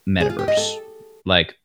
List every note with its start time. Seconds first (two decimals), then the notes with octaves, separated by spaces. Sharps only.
0.20 G#4
0.30 F4
0.39 G4
0.48 D#5
0.57 A4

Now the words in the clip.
metaverse. Like